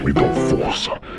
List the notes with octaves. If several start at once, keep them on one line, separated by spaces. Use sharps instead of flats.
E3 F#4
C3 G4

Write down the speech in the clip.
me dão força.